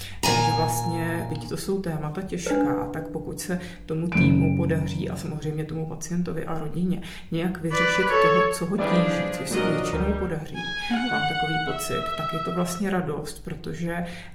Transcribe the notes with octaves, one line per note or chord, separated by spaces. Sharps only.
A#2 G#5 A#5
D4 B4
F#1 D7
B4 D5
A4 C#5
E3 F3 G3 D4 E4 G#4 D5
A#2 F3 F#3 D4 A#4 D#5
D2 G3 A#4
G#5
F#5
E5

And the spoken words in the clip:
Takže vlastně, byť to jsou témata těžká, tak pokud se tomu týmu podaří a samozřejmě tomu pacientovi a rodině nějak vyřešit toho, co ho tíží, což se většinou podaří, mm-hmm. mám takový pocit, tak je to vlastně vlastně radost, protože eh,